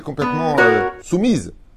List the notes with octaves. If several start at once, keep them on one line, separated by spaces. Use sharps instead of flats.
B3
F#4 A#4 C#5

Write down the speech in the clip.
complètement euh, soumise